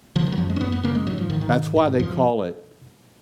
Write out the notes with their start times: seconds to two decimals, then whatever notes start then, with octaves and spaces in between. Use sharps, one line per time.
0.15 C#3 F3
0.27 D#3
0.32 F#3
0.38 F#2 F3
0.50 G#3
0.56 C#4
0.61 F#2 B3
0.72 B3
0.83 C#3 A#3
0.95 G#3
1.07 G#2 F#3
1.18 F3
1.30 G#2 D#3
1.41 D#3
1.53 G#2
1.76 G#2
1.99 F2 F3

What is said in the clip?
That's why they call it